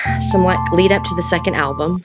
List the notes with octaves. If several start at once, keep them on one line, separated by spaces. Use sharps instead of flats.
E2 B2 A3 G5
A5
D6
C6
D6
C6
D6